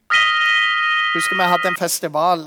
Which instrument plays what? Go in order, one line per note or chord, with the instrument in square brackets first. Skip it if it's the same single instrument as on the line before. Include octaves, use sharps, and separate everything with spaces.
[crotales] D#6 F6 A#6 B6 D#7 G7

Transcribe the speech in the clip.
Husker Vi hadde en festival.